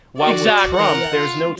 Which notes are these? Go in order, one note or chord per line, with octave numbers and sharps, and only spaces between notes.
F#4 D5
A#4 F#5
F4